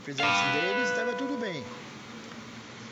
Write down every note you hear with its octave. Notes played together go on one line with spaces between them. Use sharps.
B4 F5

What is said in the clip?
presença deles, estava tudo bem.